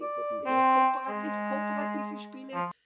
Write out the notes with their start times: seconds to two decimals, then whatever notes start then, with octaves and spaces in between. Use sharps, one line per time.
0.02 D5
0.46 C4
1.09 G#3
2.54 F3